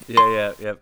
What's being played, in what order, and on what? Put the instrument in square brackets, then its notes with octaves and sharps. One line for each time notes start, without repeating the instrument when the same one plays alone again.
[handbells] C6